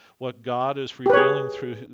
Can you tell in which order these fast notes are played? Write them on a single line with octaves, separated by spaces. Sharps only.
G4 B4 C#5 G#4